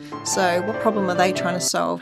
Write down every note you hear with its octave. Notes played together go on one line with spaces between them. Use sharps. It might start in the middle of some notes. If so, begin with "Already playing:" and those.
Already playing: D3
A2 C6
A5
A2 G5
E5
A2 C5
C5
A2 D5
D3 C5
D3 D5
C3 E5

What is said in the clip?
So, what problem are they trying to solve?